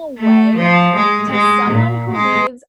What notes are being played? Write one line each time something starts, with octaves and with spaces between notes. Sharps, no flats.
A3
F3
G#3
G#3
A#2
G#3